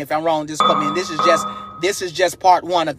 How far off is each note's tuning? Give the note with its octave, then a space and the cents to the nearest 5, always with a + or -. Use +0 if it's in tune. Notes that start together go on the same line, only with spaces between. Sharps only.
D#6 +15
D#6 +25